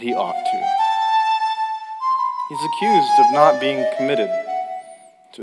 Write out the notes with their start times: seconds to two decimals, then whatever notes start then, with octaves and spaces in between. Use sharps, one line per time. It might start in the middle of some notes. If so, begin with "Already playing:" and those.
0.08 F#5
0.25 F5
0.36 F5
0.44 F#5
0.61 G5
0.78 A5
2.01 C6
2.18 B5
2.36 B5
2.53 A#5
2.80 G#5
3.07 G#5
3.33 D5
3.59 D5
3.77 D#5
3.95 E5
4.12 E5
4.29 E5
4.47 F#5